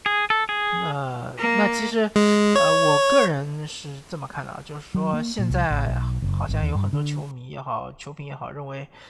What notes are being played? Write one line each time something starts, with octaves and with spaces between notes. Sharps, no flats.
G#4
A4
G#4
A#3
G#3
C#5
F#3
A#3
A#2
C2
A1
B1
F#1
G#1
D#2
G2
D3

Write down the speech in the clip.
那那其实，呃，我个人是这么看的啊，就是说现在好像有很多球迷也好，球评也好，认为